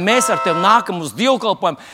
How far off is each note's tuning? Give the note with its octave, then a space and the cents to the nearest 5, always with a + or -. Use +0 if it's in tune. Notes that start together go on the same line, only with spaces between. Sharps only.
C5 +0 E5 +0 A#5 +0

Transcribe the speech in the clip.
mēs ar tevi nākam uz dievkalpojumu,